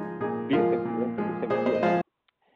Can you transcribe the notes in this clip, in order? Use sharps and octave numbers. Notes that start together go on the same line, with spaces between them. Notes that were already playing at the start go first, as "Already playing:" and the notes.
Already playing: F3 G#3 D#4 G#4
A#2 D#4 G#4
F3 G#3 F4 A#4
A#2
F3 G#3
A#2 G#4 C5
C5
D#5
F3 G#3 C5 F5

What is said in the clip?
Virgen prudente, Virgen fiel.